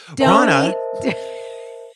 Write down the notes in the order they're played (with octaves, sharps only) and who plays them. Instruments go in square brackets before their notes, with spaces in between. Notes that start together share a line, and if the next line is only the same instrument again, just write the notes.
[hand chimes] A#4 C5 D#5 E5 A5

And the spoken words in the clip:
Don't Ronna, eat.